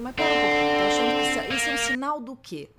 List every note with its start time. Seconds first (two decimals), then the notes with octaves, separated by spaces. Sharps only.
0.18 D3 C4
1.51 A#3